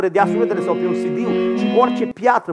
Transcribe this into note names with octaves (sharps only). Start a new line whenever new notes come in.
F3 G#3
F#3 A#3
F#3 A#3
G#3 B3